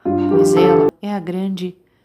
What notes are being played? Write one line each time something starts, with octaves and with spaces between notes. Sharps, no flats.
G2 F4
F3 G4
D3 A4